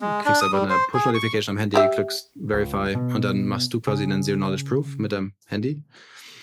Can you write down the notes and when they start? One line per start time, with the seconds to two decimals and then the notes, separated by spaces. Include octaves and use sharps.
0.01 G#3
0.25 D4
0.41 D#6
0.52 G3
0.70 C5
0.94 G#4
1.14 C#6
1.74 G#3 G4 E5
2.54 C#2
2.95 B2
3.87 C#3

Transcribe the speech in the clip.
kriegst einfach eine Push-Notification am Handy, klickst Verify und dann machst du quasi einen Zero-Knowledge-Proof mit deinem Handy.